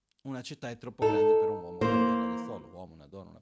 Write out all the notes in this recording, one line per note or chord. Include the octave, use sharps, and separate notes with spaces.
D#4 A4
E3 A#3 C5